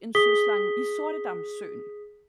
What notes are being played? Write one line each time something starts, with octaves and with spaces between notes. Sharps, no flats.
G#4 D#6 B6 G7